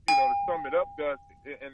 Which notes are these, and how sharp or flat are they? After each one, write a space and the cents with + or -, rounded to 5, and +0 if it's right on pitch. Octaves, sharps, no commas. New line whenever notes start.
G5 +45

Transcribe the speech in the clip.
you know, to sum it up, Gus, in